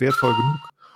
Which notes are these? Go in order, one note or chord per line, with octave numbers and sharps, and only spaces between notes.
E6
F6
A#5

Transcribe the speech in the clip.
wertvoll genug.